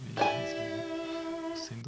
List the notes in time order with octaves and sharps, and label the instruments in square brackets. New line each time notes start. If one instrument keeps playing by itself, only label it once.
[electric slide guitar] E4 [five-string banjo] G4 D5 G#5